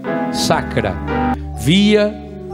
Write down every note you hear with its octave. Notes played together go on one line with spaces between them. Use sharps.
E3 G#3 B3
B2 G3 B3 G4 A#4